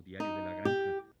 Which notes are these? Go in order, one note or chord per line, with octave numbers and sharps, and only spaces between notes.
D#4
G4